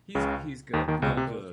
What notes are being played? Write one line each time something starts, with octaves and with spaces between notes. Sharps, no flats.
C#2 C#3
D#2 D#3
D#2 D#3
C#2 C#3
C3